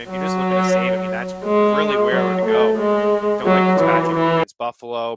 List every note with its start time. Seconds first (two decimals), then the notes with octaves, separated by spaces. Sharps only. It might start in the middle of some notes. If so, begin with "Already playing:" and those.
0.10 F#3
1.45 G#3
2.12 F#3
2.46 A3
2.79 G#3
3.46 F#3
3.80 E3
4.13 E3